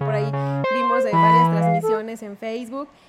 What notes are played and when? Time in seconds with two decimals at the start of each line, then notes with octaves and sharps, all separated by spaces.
0.01 C#3
0.33 C#3
0.64 C5
1.13 E3 B5
1.60 F5
1.82 A4